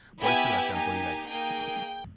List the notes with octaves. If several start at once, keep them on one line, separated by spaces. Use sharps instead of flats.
B3 E4 G4 G#5
A#3 D#4 G4 G#5
A#3 D#4 G#4 G5